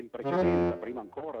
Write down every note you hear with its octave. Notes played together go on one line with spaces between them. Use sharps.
C#3
F3
F#3
F2